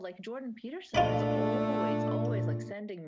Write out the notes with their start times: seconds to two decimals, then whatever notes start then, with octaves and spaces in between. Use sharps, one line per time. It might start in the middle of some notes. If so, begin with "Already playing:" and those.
0.95 A#2 A3 D4 F4 D#5 B5